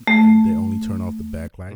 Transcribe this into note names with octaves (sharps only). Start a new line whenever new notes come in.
A3